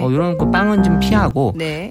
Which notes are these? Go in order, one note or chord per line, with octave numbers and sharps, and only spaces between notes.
C5
A#1
G6
C2
D1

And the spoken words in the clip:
어, 이런 그 빵은 좀 피하고 네.